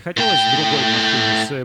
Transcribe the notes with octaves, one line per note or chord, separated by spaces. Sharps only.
A2 G5